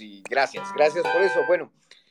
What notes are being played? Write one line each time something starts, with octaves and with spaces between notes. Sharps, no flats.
G3
B4 G5 A5 G6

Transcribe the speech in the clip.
Y gracias, gracias por eso. Bueno,